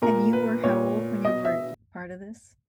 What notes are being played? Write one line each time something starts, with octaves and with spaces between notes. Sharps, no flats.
A#2 A#4
B4
A#2 C#5
B2 D#5
E5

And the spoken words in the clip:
And you were how old when you were part of this?